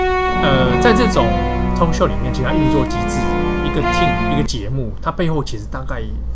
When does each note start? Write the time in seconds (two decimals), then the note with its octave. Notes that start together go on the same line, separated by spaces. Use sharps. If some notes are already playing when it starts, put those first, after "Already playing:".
Already playing: F#4
0.24 F2 D3 F#3 A#3
0.68 F#4
1.14 B2 F#3 B3 F4
2.03 C3 D#3 G3
2.48 D#4
2.93 G2 D3 F3 G#3 B3 F4
3.82 A#2 F3 A3 F4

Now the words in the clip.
呃，在这种 脱口秀里面，其实它运作机制，一个 team 一个节目，它背后其实大概